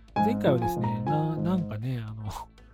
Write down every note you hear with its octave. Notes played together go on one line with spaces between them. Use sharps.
G#2 G#5
F3
G#5
G#2
A#5
F3 G#5
G#2